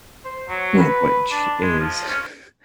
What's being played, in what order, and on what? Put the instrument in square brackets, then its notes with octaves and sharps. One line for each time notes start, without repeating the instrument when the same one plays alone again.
[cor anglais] C5
F#3
B4
D4
G#3
F3
C#4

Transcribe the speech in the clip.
Hmm. which is